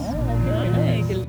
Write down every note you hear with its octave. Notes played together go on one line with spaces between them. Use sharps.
A#2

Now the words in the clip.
Oh, okay, nice.